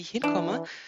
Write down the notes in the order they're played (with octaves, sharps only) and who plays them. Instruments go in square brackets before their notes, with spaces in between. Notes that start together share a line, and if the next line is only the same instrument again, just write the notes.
[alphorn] E3 [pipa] D4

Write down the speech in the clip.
ich hinkomme,